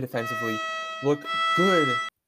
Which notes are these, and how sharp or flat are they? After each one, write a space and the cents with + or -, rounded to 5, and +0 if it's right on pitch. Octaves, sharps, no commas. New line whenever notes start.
E5 -35
E5 -5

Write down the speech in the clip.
defensively, look good